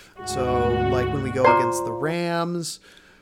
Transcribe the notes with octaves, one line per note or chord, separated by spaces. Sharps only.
D2 G#2 F#4
F4 C5 D5 A#5 D6